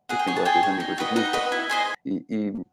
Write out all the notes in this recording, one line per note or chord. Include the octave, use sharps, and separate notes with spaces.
G#4 F#5
G5
C#5 G#5
A5
G#4 G5
C#5
D#4
F#4 B4 D#5
D#4 F#5
F#4 B4 D#5
E4
G#4 C5 D#5